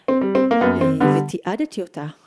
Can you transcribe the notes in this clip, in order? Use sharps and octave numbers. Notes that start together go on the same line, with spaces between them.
C4
G3
C4
A#3
F#2 B3
C4
D3 G3 B3